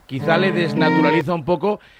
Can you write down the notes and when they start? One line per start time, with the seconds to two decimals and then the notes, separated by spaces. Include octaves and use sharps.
0.20 D3 G#3
0.77 D3 F3 C4 D#4 A#4